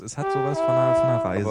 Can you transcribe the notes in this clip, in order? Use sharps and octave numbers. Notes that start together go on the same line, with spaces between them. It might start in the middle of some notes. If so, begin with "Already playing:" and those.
G4
E4